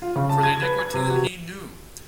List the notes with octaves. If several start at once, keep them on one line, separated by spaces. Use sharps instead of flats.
F4
C#3
A5
G#6
B4
G#6
C3
F#4